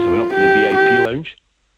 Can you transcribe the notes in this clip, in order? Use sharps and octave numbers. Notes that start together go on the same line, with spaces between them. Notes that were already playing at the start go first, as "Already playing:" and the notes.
Already playing: F4
G4
G4